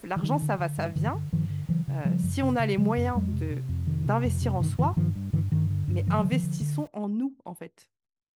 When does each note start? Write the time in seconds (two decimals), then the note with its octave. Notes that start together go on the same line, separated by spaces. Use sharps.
0.16 E3
0.23 D3 D#3
0.42 D3
0.59 D3
0.78 G2
0.96 G2 D3 E3
1.14 D3
1.33 G2 D#3 F3
1.50 D3
1.69 C#3 E3 F#3
1.88 C#3
2.05 C#3 F3 G3
2.23 F#2
2.42 C#3
2.59 C#3
2.78 C#3 F#3 G#3
2.97 F#2
3.15 F2 F#3 G#3
3.33 C3
3.51 C3
3.69 F2
3.87 C3 D#3
4.06 C3
4.24 F2
4.42 C3
4.60 G2 D#3
4.79 G2 D3 E3
4.96 G2 D#3 F3
5.15 G2
5.33 G2 D3 E3
5.52 G2 D#3
5.70 D3
5.88 G2
6.07 D3 F3
6.19 F#3
6.24 D3
6.32 D#3 F3
6.43 D3
6.61 D3